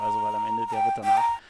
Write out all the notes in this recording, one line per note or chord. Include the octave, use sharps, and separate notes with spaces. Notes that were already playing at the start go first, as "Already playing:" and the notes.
Already playing: A#5
A#5
G5
G5
A#5